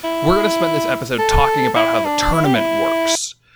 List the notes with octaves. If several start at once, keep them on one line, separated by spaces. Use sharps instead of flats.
E4
A4
E4
D4
E4
G4
E4